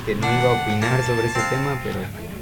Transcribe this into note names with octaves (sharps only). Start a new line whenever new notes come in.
D4 F#5
A#3 A5
C4 F5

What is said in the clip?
que no iba a opinar sobre ese tema, pero.